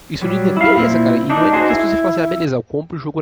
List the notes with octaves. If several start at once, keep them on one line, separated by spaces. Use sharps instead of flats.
F#3 G3
E4 F5
A#2 C4 E4
D4 D#4
D#4 F#4 G#4 C5
E4